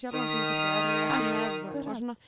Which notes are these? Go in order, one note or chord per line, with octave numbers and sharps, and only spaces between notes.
D#3 D#6 F6 B6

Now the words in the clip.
sjálfan sem maður kannski aðrir eru ekki með og, og svona.